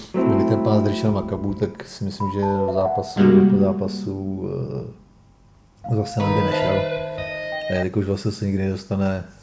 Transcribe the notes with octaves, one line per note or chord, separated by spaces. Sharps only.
F#3 A3 C4 E4
B5
A5
B4
E5
F#5
C3 G3 G#3 A#3 F#4
F5
D#3 B4
C5 E5 F5 A5
D#5
G5